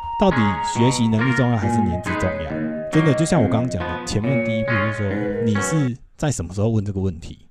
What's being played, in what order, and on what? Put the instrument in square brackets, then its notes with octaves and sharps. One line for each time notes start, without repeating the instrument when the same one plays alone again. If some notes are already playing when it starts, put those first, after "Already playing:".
Already playing: [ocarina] A#5
[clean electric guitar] G#3 C#4 G#4
B2
A#3 F4 A#4
[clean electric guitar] A#2 [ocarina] G#5
[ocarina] D#5
[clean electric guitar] G#3 D#4 G#4 B4
[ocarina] C#5
[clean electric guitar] D#2 [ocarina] D#5
[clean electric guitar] D#3 F#3 A#3
F2
F3 B3
[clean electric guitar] A#2 [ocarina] C#5
[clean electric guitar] G#3 C#4 F4
[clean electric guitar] G#2 [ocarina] B4
[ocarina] A#4
[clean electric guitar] F#3 C#4 [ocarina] B4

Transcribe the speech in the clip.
到底学习能力重要还是年资重要？真的就像我刚刚讲的，前面第一步就是说你是在什么时候问这个问题？